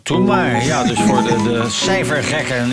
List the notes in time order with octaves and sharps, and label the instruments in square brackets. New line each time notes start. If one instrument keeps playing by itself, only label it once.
[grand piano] B2 F#3 B3 B5
A5
G#5
F#5
A2 E3 G#3 G#5
G#5
A5
A5
B5
C#6
B2 F#3 C#4 B5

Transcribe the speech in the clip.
doe maar. Ja, dus voor de, de cijfergekken